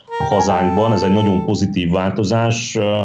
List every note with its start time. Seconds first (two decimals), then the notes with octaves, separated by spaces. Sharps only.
0.10 A#4
0.21 G5
0.30 A#4
0.39 G#5
0.49 A4 G5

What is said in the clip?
hazánkban, ez egy nagyon pozitív változás.